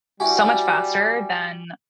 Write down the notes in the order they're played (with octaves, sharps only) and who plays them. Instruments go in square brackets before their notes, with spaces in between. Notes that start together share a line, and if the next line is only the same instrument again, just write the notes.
[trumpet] G3 [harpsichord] E4 F#4 G4 [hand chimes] G#5